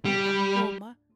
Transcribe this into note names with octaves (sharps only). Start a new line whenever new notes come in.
G3